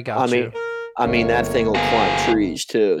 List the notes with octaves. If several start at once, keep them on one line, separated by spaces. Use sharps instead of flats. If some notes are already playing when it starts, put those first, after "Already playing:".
A#4
G1 F2 A#3 C#5
B2 F#4 G#4 C5 F5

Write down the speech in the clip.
got I you. mean, I mean that thing will climb trees too.